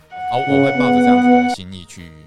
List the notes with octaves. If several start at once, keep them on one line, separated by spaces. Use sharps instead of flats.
F#5
C#3
B3
B3